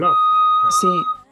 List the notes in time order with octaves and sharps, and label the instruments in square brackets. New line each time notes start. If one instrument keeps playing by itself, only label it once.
[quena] D#6